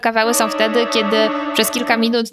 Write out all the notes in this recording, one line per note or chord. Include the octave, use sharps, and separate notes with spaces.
D4 D#4 C#5 E5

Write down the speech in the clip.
kawały są wtedy, kiedy przez kilka minut